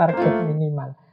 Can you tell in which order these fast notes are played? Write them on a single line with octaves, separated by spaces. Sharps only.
C5 A#3 F4 A3